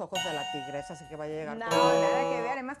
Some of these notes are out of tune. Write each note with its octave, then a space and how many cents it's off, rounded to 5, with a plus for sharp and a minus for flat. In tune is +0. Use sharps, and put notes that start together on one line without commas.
F#5 +0 A#5 +0
E3 +0 C#5 +20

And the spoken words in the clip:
ojos de la tigresa, así que vaya a llegar con un No, ojón. nada que ver. Además,